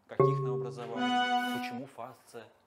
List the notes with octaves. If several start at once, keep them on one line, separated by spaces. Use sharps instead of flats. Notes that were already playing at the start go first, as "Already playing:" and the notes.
C#3 G4
B3 F#5